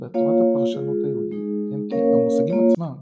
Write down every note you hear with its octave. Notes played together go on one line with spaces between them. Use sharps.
A#3 F4 C#5 F5
G#3 F4 G#4
G#3 D#4 G#4
A#3 C#4 A#4 C#5 F5
A#3 F4 C#5